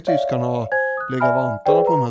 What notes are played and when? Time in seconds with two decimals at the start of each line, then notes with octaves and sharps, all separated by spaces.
0.07 C#5 D5 E5 F5
0.72 C5 G#5 G#6
0.97 D#6 F#6
1.20 D5 E5 G#5 B5 F6
1.66 G#4 B4 C5 D5 G5
1.86 B4 A#5